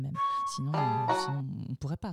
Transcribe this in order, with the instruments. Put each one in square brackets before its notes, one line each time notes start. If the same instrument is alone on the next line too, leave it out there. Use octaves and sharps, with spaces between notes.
[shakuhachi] C#6
[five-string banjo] G3 G#4 [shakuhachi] A5
[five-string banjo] F#3 F#4 A#5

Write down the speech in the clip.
même. Sinon, euh, sinon on ne pourrait pas.